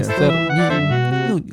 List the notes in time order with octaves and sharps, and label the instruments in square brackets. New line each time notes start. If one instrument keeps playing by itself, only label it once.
[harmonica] E4 A4 C5
[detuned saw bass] F#3
[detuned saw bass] E3 [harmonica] E5
[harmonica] F#5
[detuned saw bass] E3 [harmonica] D5
[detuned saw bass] D3 [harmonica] A4 C5 E5
[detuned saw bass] B2 [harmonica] F#4
[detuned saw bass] C3 [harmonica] F#4